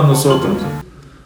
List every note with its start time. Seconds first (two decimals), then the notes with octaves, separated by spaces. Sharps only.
0.11 G#4 C5 F#5 A5
0.27 F2 F#3 C6 F6 F#7
0.43 F2 G#2 F#3 G3 A#3 B3
0.61 D#2 D3 A#3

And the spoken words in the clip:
a nosotros.